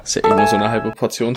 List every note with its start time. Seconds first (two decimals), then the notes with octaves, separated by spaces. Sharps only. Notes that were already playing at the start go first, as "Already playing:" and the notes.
0.24 A4
0.31 E5
0.37 G#5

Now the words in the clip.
Ist ja eh nur so eine halbe Portion.